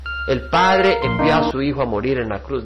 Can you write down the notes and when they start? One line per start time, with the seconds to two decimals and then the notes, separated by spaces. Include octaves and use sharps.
0.06 F6
0.55 A#4 F5
1.02 A#1 C6
1.19 A#3 D4 D#4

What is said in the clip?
El Padre envió a su Hijo a morir en la cruz.